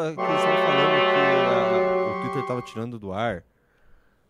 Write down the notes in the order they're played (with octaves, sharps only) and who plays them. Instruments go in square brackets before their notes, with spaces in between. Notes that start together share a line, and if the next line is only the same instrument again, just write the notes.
[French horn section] B2 A3 [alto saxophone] F#3 [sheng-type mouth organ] G4 C6 C#6